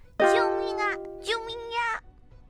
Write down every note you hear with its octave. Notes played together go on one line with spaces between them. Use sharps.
F4 G4 D#5